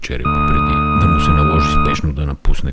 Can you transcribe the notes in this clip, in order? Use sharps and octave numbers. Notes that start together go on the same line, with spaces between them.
D2 D#6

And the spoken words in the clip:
черепа преди да му се наложи спешно да напусне